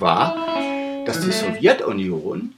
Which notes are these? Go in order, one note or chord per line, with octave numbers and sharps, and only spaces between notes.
E4
E4
E4
C#4
E3
F#3
A3
A3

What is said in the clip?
war, dass die Sowjetunion